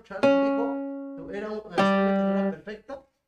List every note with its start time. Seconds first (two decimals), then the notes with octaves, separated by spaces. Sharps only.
0.23 C#4
1.78 G3 G4